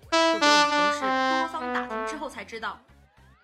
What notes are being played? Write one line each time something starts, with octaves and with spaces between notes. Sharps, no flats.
E4
D4
D4
C4
B3
A3